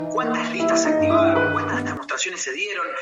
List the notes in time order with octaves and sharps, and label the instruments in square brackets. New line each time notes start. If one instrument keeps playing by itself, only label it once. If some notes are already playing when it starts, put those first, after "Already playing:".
Already playing: [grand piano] E3 [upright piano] D#4
[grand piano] A#3
[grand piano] G3 [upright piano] E4
[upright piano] D#4
[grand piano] G2
[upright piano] E4
[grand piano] D#3 [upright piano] B4
[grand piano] B3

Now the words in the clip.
¿Cuántas listas se activaron? ¿Cuántas demostraciones se dieron?